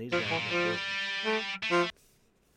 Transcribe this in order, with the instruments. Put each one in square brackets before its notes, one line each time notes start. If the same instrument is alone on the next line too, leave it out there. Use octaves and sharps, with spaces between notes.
[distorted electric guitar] G2 [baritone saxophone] F3
[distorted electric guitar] A2
[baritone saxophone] E3
[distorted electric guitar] A#2
[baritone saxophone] F3 [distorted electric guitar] G3
[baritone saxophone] A3
[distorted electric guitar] A3
[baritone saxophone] F3